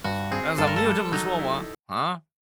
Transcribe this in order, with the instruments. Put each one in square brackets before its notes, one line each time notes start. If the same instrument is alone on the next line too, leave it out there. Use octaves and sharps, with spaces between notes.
[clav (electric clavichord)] G2 [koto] F#4
[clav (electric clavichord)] C4 [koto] G#4
[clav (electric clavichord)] G2 [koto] A4
[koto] A#4
A4
[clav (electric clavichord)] G3
[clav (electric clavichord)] F#3 [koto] D#4
[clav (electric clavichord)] E4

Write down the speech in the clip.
那怎么就这么说我啊？